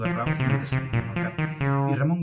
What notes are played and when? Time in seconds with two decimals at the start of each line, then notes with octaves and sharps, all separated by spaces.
0.05 F3
0.26 D#3
0.40 C3
0.49 C#3
0.72 C3
0.93 A#2
1.16 F3
1.38 D#3
1.60 C#3